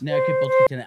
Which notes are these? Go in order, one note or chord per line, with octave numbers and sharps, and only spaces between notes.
C5
C5